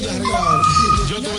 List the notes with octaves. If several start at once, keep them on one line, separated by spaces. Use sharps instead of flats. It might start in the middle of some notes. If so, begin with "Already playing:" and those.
C6
F5
D6
D#6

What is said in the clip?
de arriba ahora? Yo tuve